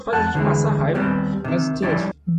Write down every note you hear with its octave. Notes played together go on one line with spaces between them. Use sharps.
F2 F#5 A5
D2 D3 E3 G#3
D#2 G3 B3 C4
C3 D#3
F3 G3 C#4 E4 D5